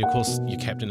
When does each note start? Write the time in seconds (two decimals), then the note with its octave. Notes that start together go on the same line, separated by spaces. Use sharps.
0.03 A#3 F#5
0.27 B2
0.51 B2